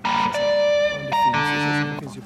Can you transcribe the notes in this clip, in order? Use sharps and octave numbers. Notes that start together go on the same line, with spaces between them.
G3 A#3
D5
A#5
D3